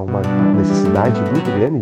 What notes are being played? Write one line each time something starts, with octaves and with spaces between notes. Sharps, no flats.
B2
G2 D4
E3
E3
G3
G2 A3
G2
A2 A3
B3
B2
C3 F#3
C3 B3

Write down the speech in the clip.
uma necessidade muito grande